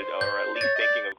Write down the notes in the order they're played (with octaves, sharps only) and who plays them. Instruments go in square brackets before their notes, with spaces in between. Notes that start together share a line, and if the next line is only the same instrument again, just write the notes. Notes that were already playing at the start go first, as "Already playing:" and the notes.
Already playing: [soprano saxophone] C5
[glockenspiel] G6
[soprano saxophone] D5
[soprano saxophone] C#5 [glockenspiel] A6
[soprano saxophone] D#5
D5